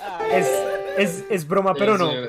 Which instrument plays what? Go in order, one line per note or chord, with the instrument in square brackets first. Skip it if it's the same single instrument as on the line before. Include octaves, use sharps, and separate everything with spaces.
[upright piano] A4
[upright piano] G4 [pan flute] F5
[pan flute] C5
D5